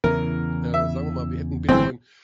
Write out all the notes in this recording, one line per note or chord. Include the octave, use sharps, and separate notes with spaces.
E2 C#3 E3 A#4
E5
G1 A2 E3 C4